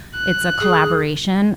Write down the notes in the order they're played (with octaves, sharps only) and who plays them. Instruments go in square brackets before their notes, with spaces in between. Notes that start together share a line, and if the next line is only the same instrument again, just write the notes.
[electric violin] F#6
[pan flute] G#4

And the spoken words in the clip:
it's a collaboration.